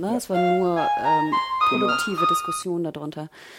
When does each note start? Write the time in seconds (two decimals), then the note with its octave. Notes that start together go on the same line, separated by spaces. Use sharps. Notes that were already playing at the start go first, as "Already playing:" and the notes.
0.34 F5
0.77 G#5
1.05 A#5
1.32 C6
1.61 D#6
1.89 F6
2.18 D#6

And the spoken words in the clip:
Ne? Es war nur ähm. Produktive genau. Diskussion darunter.